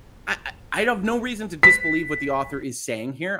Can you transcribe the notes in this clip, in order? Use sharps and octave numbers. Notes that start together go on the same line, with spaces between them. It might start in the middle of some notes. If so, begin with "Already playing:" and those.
B6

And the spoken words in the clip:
I, I have no reason to disbelieve what the author is saying here.